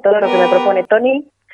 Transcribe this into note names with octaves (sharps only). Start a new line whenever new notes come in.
B3 G4 A#4 B4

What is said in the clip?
Todo lo que me propone Tony,